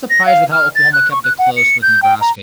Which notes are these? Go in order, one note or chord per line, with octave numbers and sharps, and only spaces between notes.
A#6
F5
F6
A6
F#6
C#6
F#6
F#5
C#7
G6
G5
A#5